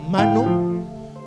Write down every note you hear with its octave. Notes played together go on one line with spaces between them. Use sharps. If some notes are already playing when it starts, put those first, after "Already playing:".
A2 F5 G5
F3